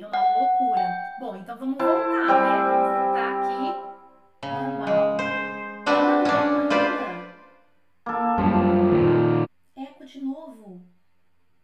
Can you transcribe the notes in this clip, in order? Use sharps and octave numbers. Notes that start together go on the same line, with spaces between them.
F#5
G5
E4 C5 A5
G3 C4 G5 G#5
C#3
G#3
C5
C4 D4 F#4 B4
C#4 D4
F4 B4 C5 D5
A#3 A4
F#2 F3 G3
A#2 D#3